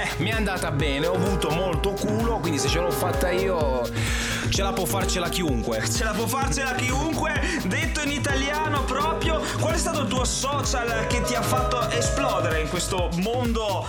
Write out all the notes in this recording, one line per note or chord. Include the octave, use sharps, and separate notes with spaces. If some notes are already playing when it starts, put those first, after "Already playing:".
Already playing: C#2 G#4
C#3 G#3 B3
C#2 G#4
B4
A#4
G4
C#3 G#3 B3 G#4
G4
C#2
C#3 G#3 B3
C#2 G#4
G4
G#4
C#3 G#3 B3 G#4
C#5
A#2 A#4
A#3
A#2
A#3
A#2 G4
A#3
A#2
A#3
B2 G4
G3 B3
B2
G3 B3
G4
B2 G#4
G4
G3 B3 G#4
G#4
A#4
B2
G3 B3
C#2
C#3 G#3
C#5
C#2 B4
D#5
C#3 G#3
D#5
C#2 E5
C#5
D#5
E5
C#3 D#5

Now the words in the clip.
Mi è andata bene, ho avuto molto culo, quindi se ce l'ho fatta io, ce la può farcela chiunque. Ce la può farcela chiunque, detto in italiano proprio. Qual è stato il tuo social che ti ha fatto esplodere in questo mondo?